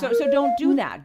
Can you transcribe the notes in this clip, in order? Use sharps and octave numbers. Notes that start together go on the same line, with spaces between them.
A#4
C#5
F5
C#4